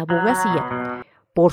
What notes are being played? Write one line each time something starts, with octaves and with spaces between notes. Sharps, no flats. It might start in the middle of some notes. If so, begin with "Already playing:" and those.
F#3
F#3
B2
B2